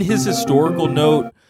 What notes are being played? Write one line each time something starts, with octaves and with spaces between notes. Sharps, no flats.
C3
A#3
C3
F3
C3
A#3